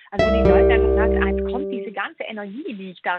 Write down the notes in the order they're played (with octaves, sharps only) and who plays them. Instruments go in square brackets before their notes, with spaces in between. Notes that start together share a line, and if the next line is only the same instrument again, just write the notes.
[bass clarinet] C2 [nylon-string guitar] E5
[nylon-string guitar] G3